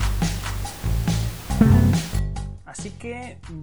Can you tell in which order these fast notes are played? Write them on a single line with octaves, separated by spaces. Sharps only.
A3 C3 F#2 B3